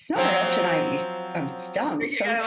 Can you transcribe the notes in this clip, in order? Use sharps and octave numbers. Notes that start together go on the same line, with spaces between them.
F3 F#3 C4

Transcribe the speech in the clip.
it's not very often I I'm stumped. Yeah.